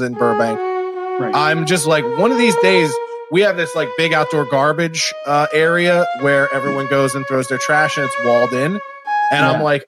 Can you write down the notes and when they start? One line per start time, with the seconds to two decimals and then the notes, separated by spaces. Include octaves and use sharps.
0.16 G#4
0.56 F#4
0.97 F#4
1.78 A#4
3.39 B4
5.02 D#5
5.83 F5
6.23 C#5
7.44 C#5
9.07 G#5